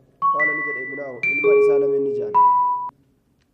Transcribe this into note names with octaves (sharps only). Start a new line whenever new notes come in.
C#6
B6
D7
G#4
B5